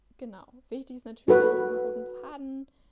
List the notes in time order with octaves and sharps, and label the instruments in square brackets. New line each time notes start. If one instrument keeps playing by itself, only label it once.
[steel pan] F#4 A4 B4